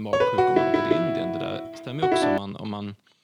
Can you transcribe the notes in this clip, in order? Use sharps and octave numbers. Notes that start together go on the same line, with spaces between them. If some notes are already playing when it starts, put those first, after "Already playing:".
C#5
B4
F#4
E4
E4
E4
F#4
E4
D4